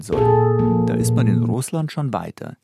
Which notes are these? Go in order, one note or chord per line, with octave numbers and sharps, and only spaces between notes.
A4
A#2 G#4
F3 A#3
A#2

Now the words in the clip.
soll. Da ist man in Russland schon weiter.